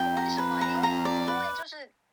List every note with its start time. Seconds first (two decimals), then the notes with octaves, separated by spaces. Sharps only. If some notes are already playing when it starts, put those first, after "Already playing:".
Already playing: F2 G5
0.17 A#5
0.38 B4
0.61 A#5
0.83 A#5
1.05 D5
1.28 B4